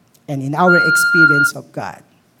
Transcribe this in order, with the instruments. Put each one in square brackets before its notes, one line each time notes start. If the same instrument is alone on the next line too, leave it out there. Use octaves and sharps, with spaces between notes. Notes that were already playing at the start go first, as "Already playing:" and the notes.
[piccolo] F6